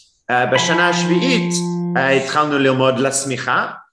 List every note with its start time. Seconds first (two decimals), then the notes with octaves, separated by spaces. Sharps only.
0.56 F3 G#5 B5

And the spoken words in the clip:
Uh, בשנה השביעית uh, התחלנו ללמוד לצמיחה,